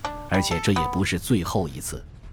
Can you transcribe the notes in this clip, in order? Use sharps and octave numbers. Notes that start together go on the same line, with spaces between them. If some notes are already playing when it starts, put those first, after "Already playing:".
D4
G3
A4
B3